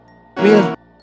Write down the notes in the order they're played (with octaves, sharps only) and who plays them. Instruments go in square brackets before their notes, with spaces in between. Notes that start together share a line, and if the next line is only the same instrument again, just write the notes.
[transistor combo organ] E3 A#3 C#4 F#4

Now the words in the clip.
Mir,